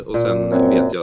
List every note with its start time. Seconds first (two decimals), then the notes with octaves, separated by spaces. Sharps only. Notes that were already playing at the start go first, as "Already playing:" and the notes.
0.14 A#2
0.51 F#2 C4